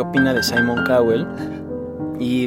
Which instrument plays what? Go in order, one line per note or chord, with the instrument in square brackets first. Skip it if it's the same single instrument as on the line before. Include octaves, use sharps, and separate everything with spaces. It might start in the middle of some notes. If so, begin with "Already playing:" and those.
Already playing: [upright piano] F3
[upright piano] F1 [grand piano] G6
[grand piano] G6
[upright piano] F2
[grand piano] G6
[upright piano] F2 [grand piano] F6
[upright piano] F1
D#3
B3
D#3